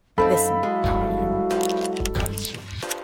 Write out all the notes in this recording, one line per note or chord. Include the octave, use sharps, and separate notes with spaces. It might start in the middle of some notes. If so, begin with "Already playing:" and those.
F#2 C4 D#4 A4 F5 B5
F#3 G#3 E4 F#4